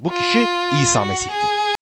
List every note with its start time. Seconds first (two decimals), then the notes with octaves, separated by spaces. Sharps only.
0.10 F4
1.01 F#4
1.30 G#4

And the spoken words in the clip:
Bu kişi İsa Mesih'ti.